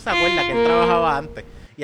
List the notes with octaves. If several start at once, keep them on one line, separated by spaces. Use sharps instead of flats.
F4
A#3